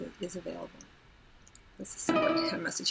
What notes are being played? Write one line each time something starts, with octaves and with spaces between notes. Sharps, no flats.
E4
D#5
D5
E4